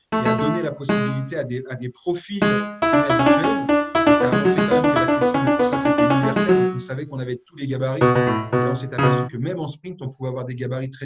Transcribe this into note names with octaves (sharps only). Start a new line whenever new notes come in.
A3
A3
A3
G#3
G#3
E4
D4
E4
C#4
D4
C#4
D4
E4
D4
B3
G#3
F#3
G#3
B3
D4
E4
D4
B3
C#4
D4
B3
C#4
D4
D4
C#4
A3
G#3
F#3
B2
B2
A2
B2
C#3
B2